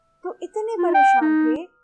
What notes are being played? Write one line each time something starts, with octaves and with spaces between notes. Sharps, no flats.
F4
G5
D#4